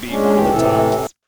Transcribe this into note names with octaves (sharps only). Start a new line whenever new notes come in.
G#3 C#4 D4
D2 A#2 E3 G4
A2 C3 E3 A4